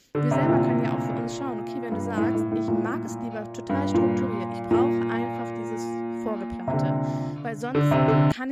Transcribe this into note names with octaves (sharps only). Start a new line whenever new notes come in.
D3
C3
A2
A#2
G2
A2
A2
A2
A#2
G2
A#2
A#2
C3
D3
D3
C3
D3